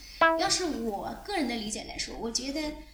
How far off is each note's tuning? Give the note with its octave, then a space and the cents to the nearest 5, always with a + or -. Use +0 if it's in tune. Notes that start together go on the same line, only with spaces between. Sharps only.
E4 -15